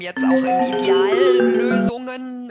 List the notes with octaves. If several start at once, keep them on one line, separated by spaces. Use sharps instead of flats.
C4
C5
F#5
B3
G#4
G4
F#4
B4
A#3
G#4
G3